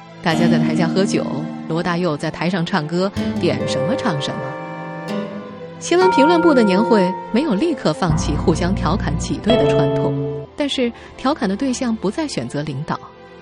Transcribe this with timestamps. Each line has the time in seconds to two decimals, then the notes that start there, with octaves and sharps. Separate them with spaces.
0.31 A#2 D#3
3.17 G#2 A3 D4 A4
3.36 G4
3.60 D#3 C5 D5
5.08 G3 G#3
6.01 F3 A#4
8.09 A#1 F#2 A#2
9.50 C#3 A4 E5